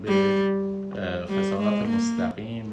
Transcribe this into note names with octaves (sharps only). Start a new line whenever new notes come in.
G3
G3
G#3
A#3